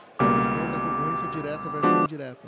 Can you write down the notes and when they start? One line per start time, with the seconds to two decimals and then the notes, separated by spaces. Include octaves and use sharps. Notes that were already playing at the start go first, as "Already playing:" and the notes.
0.19 C#2 B2 G3 A#3 D6
1.83 F3 G#3 B3 D4 F#4 D6